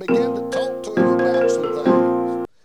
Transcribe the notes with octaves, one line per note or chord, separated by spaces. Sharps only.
A#2 F3 C4 A#4
C5
A#2 F3 C4 C5
C5
C5
A#4
A4
A#2 F3 C4 C5